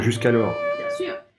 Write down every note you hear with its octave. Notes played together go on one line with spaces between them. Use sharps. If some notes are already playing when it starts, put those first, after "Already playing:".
D5